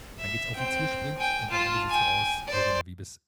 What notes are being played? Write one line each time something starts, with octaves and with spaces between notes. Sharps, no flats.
E5
C4 G5
G5 G#5
F4 A5
G5 G#5
C5 D5